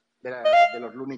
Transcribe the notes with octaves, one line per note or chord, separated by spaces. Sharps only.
D#5
F5